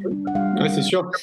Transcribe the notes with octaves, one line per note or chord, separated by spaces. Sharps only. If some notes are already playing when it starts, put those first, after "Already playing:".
Already playing: G3
D4
F#5
G3 F5
G3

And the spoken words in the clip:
C'est sûr.